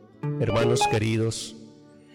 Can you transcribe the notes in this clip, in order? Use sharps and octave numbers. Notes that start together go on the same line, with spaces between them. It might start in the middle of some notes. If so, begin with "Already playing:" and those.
D3
D5
G#4
G#5